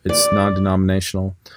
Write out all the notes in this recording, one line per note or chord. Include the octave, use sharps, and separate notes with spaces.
D5